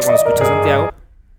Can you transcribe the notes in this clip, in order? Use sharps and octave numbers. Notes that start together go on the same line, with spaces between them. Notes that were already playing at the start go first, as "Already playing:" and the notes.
Already playing: D5
D#5
A#4
G#4